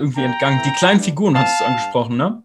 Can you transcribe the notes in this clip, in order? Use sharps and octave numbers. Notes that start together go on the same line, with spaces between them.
A#2 F3 A#3 D4 G5 A#5
E3 A3 C4
E3 G3 D4
A2 F3 C4 F5 A5
G2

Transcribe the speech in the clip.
irgendwie entgangen. Die kleinen Figuren hattest du angesprochen, ne?